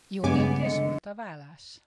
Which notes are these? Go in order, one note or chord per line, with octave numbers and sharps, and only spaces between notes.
G2 C#3 G#3 B3 G#5 D6
D3 D#5 C#7